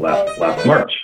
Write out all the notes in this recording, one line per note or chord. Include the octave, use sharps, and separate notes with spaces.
G3
D#5
F3
E2 A3 B4
E2 C4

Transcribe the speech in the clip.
last last March,